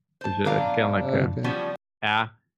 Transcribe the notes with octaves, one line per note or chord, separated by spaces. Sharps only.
C5 A5
B2 F#3 D4 F5 A#5
F3 G3 B3 C#4 F#4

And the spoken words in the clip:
Dus uh, kennelijk... Uh, ja,